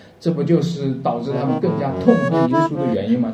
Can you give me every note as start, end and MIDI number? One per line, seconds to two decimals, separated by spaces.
1.27 1.41 47
1.45 1.58 51
1.61 1.80 45
1.86 2.05 42
2.07 2.28 73
2.30 2.46 52
2.52 2.66 64
2.75 2.93 53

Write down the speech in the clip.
这不就是导致他们更加痛恨耶稣的原因吗？